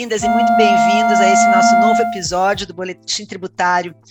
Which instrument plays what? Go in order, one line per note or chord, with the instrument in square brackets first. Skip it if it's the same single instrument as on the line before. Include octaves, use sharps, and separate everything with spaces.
[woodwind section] A3 A#3 F5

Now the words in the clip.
Bem-vindas e muito bem-vindos a esse nosso novo episódio do Boletim Tributário